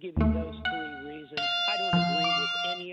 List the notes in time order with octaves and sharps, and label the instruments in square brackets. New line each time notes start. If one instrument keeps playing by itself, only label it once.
[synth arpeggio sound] D#2 A3
F#5
[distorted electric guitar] F5
[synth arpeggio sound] F3
D6